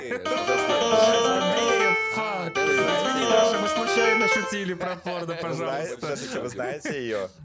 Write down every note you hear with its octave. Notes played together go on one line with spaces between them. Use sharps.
D#4
F4
G4
D#4
D4
A#3
A3
A#3
A#3
C4
D4
A#3
G4
A4
G4
G4
D#4
D4
C4
A#3
A3
A#3
D#4
D#4
F4
G4
A#4
A4
A4
C5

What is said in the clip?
Подожди, вы знаете, какая... Андрея, фак. Извини, Даша, мы случайно шутили про порно, пожалуйста. Вы знаете ее?